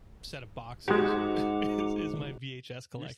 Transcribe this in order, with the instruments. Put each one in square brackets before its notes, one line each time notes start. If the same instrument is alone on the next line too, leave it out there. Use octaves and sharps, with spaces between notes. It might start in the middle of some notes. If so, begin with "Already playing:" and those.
[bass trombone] G#2 [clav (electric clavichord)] G#3 G4 [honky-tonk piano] F#4 [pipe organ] F#5 A#5 D6